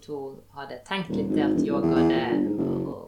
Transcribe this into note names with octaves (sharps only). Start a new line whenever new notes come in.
D#1
G#1
E1
C2
E2
E2
A#2
G1
G#2
F#1